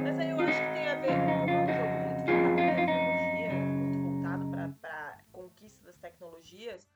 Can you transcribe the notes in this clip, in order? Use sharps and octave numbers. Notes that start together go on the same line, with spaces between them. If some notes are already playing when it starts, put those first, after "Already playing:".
Already playing: D#3 F#3 C4 D#4 G#4
F4
D#4 F#4
F2 C#3 F#3 C4 D#4 F4
D#4
F4
D#4 F#4
F#2 F3 C4 D#4 F4 G#4
F4
D#4
F4
D#4
F#2 C#3 F#3